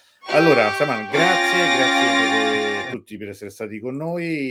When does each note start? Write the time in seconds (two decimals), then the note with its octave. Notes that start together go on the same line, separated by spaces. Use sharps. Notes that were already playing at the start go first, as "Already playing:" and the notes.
0.24 G4 C#6
1.13 C#4 F4 G5 D6 A6 A#6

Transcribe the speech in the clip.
Allora, Saman, grazie, grazie per eh, tutti per essere stati con noi.